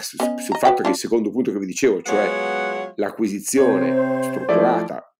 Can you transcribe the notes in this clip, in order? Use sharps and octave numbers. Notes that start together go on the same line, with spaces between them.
B3 C#4 D#5
D#5 A#5
F#4 B4 G5
C#4 D4 F4
F#3 G#3 B3 F4 C#5 F#5
C3 C4 C5 C#5
F3 A3 E4 D5